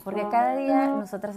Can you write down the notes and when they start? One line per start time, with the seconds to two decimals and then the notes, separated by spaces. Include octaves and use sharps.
0.12 G#3 F4
0.41 D#5
0.67 C#4 D#5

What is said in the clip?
porque cada día nosotras